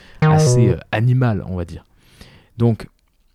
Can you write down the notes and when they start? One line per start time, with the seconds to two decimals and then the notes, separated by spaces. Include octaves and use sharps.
0.22 D#3
0.47 B2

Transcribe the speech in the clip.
assez euh, animal on va dire. Donc